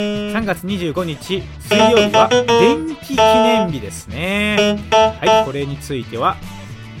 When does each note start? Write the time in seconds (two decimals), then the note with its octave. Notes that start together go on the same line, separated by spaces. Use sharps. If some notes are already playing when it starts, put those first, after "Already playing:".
Already playing: G#3
1.71 G#3
1.79 A3
1.97 G#3
2.14 A3
2.31 B3
2.49 A#3
3.18 A3
4.58 G#3
4.92 A3
5.27 A3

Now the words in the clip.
3月25日水曜日は電気記念日ですね。はいこれについては